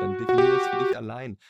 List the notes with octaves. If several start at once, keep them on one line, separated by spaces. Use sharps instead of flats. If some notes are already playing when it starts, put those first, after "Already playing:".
Already playing: F#4
F#4
G4